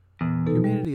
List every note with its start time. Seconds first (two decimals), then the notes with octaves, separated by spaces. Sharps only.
0.21 E2 A#2
0.46 B2 D#4 A4
0.64 G3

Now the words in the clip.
humanity